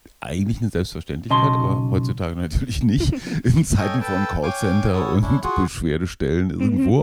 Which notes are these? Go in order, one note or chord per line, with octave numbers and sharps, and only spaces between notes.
B1 C#3 D#5 A5 C6
A4 C#5 D#5 G5 G#5
A4 B4 G5 A5
C#5 F5 G5 G#5 D6
E4 F#4 A4 C#5 D#6
C#4 D4 E4
F4 F#4 G#4 F#5